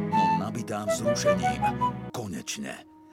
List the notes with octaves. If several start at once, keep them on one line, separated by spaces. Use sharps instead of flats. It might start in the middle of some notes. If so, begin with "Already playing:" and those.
Already playing: G#2 E3 G#3
A5
C#2 B2 F#3 B3 E5
D5
D5
F#5
G#5
B5